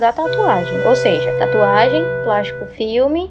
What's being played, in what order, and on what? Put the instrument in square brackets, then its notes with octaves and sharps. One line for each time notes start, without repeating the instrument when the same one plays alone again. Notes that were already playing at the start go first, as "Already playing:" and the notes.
[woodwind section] C3 B4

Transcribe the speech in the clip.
da tatuagem. Ou seja, tatuagem, plástico filme,